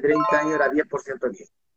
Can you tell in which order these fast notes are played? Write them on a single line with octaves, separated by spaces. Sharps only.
E5 C6 E6 A5 D5